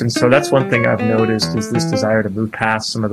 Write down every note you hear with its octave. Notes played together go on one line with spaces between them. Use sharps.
D#4
F4
G3
C#5
B3
F#4
E2
A3
E3
C4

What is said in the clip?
And so that's one thing I've noticed is this desire to move past some of